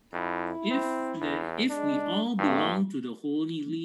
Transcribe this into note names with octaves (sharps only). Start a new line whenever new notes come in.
F2 E4
C4
E2
G#3 D4
G2 A3 A#3 F#4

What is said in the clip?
If the if we all belong to the Holy